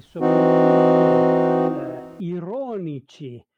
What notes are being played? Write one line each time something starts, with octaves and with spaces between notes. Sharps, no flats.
E3 C4 D#4 F#4